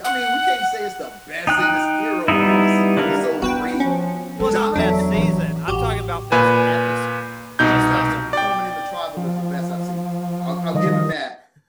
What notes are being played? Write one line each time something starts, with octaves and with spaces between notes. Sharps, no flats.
F#5
D#4 G5 F#6
G3 B3 D#4 E4
D4 E4 A#4 F5
B3 D4 F#4 B4 G5
F3 C#4
G#3 A4
E2 F#3 D4 E5
A1 E3 D4
A1 F#4 G4
A#2 B4 G#5
C2 B2 D#4 G6
D5 G5
F3
D#3 G3 D#5